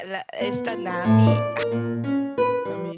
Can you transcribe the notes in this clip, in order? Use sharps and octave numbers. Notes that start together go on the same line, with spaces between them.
B3
F4
C5
A2
D5
A#4
A#2
C#4
B4
G3